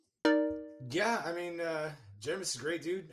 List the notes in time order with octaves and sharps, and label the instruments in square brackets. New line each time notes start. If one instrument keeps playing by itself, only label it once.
[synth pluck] D#4 A#4 D5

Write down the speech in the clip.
Yeah, I mean, uh, Jeremy's a great dude.